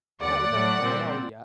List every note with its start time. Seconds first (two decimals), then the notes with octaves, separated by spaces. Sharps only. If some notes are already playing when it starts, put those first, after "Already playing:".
0.21 D#2 D3 G3 D5 F#5
0.51 A2 F#3 A3
0.81 A#2 G3 C4